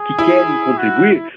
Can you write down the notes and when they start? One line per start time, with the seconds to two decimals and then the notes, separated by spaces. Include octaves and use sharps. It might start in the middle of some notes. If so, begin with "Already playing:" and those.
Already playing: G#4
0.18 E4
0.77 F#4